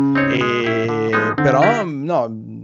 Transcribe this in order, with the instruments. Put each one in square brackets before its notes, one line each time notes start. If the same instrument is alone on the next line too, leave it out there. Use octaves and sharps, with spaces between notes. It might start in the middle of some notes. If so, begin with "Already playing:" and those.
Already playing: [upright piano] C#3
[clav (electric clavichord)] C4 D#4 G#4 C#5
G#3
C#4 E4 G4
D3
F3 G#3 B3 D#4
[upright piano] D3 [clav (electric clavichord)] C4
[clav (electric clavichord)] E4 G4 A#4